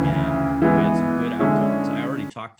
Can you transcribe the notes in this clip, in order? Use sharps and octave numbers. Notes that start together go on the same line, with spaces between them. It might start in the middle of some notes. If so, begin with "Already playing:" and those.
Already playing: D2 C#3 E3
E3 G#3 B3
D3 G#3 C#4 E4